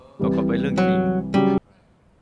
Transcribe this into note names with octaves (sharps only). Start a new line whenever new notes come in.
C2 C3 E3 G3
F#3
C#3 F#3 G3